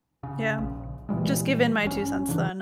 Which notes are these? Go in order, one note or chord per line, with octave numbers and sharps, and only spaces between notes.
C#3
A#1
A#2 E3 G3 G#3
G1 C#4
C#3 E3 D4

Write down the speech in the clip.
Yeah. Just give in my two cents then.